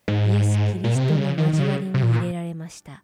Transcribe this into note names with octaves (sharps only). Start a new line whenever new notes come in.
G#2
A#2
C3
D#3
C#3
D#3
D#3
C#3
C3
A#2